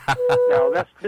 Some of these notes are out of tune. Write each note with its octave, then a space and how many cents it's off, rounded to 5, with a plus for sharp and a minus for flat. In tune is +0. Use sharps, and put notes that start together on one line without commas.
B4 +0